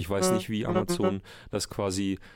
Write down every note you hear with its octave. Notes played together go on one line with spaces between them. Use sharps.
F#3
F3
F#3
F3
F#3